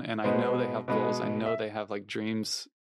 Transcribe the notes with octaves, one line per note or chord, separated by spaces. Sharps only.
B2 G#3 B3 C5
B2 G#3 B3
E5